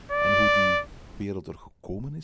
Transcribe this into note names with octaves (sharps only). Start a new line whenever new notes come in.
D5